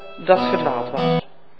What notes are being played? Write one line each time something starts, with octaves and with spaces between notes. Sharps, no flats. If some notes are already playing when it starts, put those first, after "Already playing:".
Already playing: E5
B2 B3 E4
E3 B3 E4 F#5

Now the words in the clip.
dat verdwaald was.